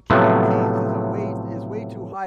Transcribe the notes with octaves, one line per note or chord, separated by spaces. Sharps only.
A2 C3 F3 F#3 A3 B3